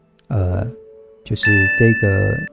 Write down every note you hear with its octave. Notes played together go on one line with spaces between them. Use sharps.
A6 E7